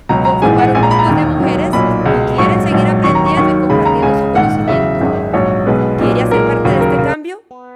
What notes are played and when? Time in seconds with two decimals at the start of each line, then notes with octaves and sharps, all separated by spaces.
0.09 C#2 B2 F#3 A#5
0.25 A#5
0.42 A#1 G#2 E3 G#3 G#5
0.59 F#5
0.75 A#1 A#2 G#3 G#5
0.83 A#5
0.91 B5
0.99 A#5
1.07 E1 D#2 D#3
1.40 E1 D#2 D#3 F#3
1.73 B1 A#2 F#3 B5
2.06 C#2 B2 G#3
2.38 A#1 G#2 F#3 C#6
2.71 A#1 G#2 F#3
3.04 D#2 D#3 F#3 C#6
3.15 A#5
3.26 C#6
3.37 D#2 D#3 F#3 C#6
3.70 D#2 C#3 G#3 B5
3.85 A#5
4.02 C#2 C#3 G#3 G#5
4.35 A#1 G#2 D#3 F#5
4.68 E2 C#3 F#3 E5
5.01 G#1 F#2 D#3 G#3
5.33 A#1 G#2 F#3 C#5
5.67 B1 B2 G#3 B4
5.99 B1 A#2 F#3
6.31 B1 A#2 G#3 A#4
6.65 D#2 C#3 F#3
6.81 A#4
6.99 C#3